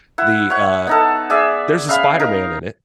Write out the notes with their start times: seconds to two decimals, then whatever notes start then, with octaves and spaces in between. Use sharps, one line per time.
0.18 E4 F#5
0.50 C#5 F#5
0.87 B3 D#4 A4
1.30 G#4 D5 E5
1.88 C#3 E5 F5 B5
2.20 D#4 A#4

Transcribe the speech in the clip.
the uh, there's a Spider-Man in it.